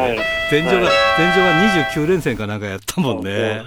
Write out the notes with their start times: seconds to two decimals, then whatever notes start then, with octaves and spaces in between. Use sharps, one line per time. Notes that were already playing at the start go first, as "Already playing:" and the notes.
0.17 E5
0.87 C#5 E5 G5 E6